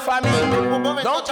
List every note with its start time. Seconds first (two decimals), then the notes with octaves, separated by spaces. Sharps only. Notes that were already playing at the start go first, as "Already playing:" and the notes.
0.23 A#2
0.33 D#3
0.42 C4
0.51 B2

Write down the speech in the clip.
familles. Donc